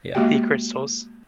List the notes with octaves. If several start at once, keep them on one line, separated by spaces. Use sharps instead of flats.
G#3 A#3 F#4 G4 G5